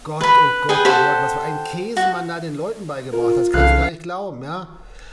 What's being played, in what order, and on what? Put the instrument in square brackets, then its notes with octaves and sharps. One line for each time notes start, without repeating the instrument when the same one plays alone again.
[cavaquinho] B4 B5
G#4 B4 G5
G4 A4 C5 F#5
F#4
[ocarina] F4 [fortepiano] A#4
[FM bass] C2 [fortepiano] C#3 A4 F#6 [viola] F5